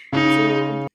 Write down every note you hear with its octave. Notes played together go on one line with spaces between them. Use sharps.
C#3 D#4